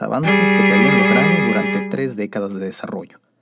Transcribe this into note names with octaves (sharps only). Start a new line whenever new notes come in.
G3 G#4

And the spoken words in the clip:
avances que se habían logrado durante tres décadas de desarrollo,